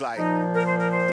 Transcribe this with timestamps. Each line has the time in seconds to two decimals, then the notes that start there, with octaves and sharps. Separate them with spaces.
0.16 A#2 F3 D#4
0.53 A#4
0.65 C5
0.78 A#4
0.90 C5